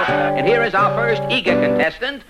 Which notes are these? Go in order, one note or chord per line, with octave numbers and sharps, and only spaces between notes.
D3 G3 C#4 G4
C#3 G3 C#4
B2 G3 B3 D4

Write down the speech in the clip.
Thank you. And here is our first eager contestant.